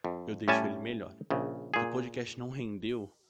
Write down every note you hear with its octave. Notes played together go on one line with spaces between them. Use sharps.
F2
A2 G3 C#4 G#5 A5
A#1 C#3
A#2 G#4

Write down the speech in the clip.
eu deixo ele melhor. Se o podcast não rendeu,